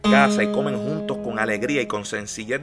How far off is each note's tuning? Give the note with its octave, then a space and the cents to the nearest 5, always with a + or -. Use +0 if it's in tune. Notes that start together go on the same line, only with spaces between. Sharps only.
G#3 +0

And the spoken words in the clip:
casas y comen juntos con alegría y con sencillez